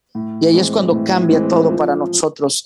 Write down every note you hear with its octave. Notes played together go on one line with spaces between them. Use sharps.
A2
E3 G#3 C4
A2
E3 G#3 C4
F3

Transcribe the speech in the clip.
Y ahí es cuando cambia todo para nosotros.